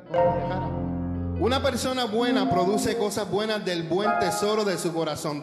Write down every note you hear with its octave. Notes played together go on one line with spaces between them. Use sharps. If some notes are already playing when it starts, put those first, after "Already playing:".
F1 F#2 D3 C5 F5 A#5
F2
C4
F5
C4
A#4
D#5 F5 G#5